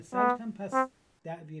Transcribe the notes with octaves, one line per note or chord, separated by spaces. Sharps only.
B3
C4